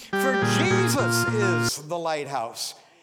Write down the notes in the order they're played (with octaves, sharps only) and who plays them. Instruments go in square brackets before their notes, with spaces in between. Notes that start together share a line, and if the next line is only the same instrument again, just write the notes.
[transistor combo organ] G3 G4
G4
A#2 G#4
A#2 G#4
A#2 F4
A#2
F4